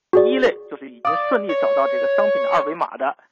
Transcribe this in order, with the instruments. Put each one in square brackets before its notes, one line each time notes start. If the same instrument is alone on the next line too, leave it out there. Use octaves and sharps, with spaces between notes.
[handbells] F#4 G#4 D5
[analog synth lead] D5 [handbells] F5 D#6
[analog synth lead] C#5